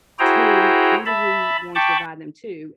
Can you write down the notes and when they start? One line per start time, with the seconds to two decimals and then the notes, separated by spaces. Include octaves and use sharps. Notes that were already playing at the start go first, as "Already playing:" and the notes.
0.19 E4 F#4 G#4 C5 G5 A#5
1.06 E5 A5 B5
1.75 G5 A5 B5 C#6 D6